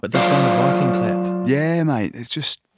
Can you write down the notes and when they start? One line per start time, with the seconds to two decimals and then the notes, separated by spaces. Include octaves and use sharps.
0.14 F#3 F4 C5 D5 F5